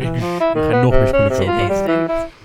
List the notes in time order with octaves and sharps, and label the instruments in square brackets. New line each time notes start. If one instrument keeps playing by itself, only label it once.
[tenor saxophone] E3
F3
E4
D#3
B3
C3
C#4
C3
F4
G3
E3
E4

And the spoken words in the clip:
Ik En dan ga je nog meer schoenen Als je kopen. ineens denkt...